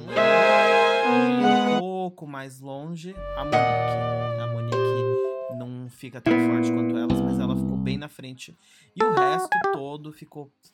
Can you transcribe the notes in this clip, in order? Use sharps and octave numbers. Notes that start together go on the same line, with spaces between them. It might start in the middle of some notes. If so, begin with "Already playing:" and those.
G#3 A#4 C5 E5 G#5
B3
G#3 B4 F#5
F#1 D5
D#2 A#2 D#5 F#5
G4 C5
E5
A#2 B3 E4
C2
A4
F#4
G#5
G4